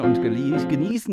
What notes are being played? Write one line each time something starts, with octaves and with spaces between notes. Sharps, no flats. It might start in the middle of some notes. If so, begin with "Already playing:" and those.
F3 C4 F4
F3 C4 F4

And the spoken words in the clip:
und genießen